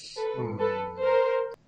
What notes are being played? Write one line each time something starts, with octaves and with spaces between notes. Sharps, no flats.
A4 B4
A4 B4
A#4 C5